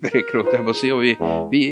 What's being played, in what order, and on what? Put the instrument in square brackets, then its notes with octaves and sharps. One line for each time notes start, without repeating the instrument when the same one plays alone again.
[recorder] A#4
[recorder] D#4 [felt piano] F4 B4 C5
[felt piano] G#4
[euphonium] E2 [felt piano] G#3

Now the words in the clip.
preker, si, og vi, vi,